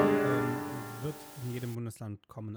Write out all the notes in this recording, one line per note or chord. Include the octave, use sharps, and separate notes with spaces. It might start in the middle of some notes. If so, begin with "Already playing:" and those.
Already playing: G2 D3 G#3 D4 D5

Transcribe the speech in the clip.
ähm, wird in jedem Bundesland kommen.